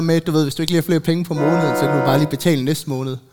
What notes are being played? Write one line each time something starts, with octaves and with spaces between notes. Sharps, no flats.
F#3 D#4 F4 B4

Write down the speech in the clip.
med, du ved, hvis du ikke lige har flere penge på måneden, så kan du bare lige betale næste måned.